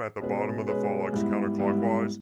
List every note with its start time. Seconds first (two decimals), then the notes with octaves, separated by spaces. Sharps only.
0.21 B2 G#3 C#4 G#4 B4
0.67 B2 G#3 C#4 G#4 B4
1.13 G#2 G3 B3 E4
1.59 G#2 G3 B3 E4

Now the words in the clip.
at the bottom of the Phallux counterclockwise